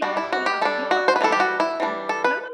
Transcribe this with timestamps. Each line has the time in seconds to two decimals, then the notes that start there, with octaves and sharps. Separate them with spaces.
0.02 G3 D4 F#4
0.17 E4
0.33 F#4
0.46 G4
0.61 G3 D4 A4
0.91 F#4
1.08 C5
1.16 B4
1.21 E3 G3 D4 A4
1.32 G4
1.40 F#4
1.60 E4
1.80 E3 G3 D4
2.09 A4
2.24 B4